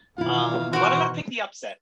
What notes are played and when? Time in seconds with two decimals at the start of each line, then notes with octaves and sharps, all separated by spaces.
0.18 B2 D#3 E3 E4 F4 F5
0.73 F#4 A#4 C5 F#5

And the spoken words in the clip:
Um, but I'm to pick the upset.